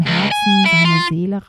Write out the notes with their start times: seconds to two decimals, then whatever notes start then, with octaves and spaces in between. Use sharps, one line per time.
0.06 C#2
0.32 G#5
0.66 E4
0.85 F4